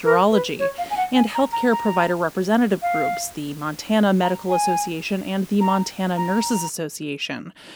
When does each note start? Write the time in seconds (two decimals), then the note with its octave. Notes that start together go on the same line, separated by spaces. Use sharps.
0.04 A#4
0.32 B4
0.60 C#5
0.78 F5
0.90 G#5
0.97 F#5
1.15 G#5
1.35 A#5
1.53 A#5
1.71 A#5
2.82 F5
4.22 A#5
4.49 G#5
5.61 A#5
6.17 A#5